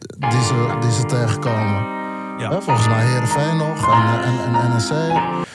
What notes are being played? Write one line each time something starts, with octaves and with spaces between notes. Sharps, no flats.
D3 G3 A#3 F4 G#5
G3 C4 D#4
D#3 G#3 D4 G#4 A#5
A#5
C6
G#3 C4 F4 A#5
A#5
G#5
D3 F3 C4 G4 A#5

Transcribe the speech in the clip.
die ze, die ze tegenkomen. Ja. Hè, volgens mij Herenveen nog en, eh, en, en NSC.